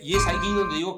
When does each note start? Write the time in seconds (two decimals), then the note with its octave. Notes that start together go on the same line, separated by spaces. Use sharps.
0.14 G#3 C#4 C6 D6 G6 D7 D#7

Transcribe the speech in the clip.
y es aquí donde digo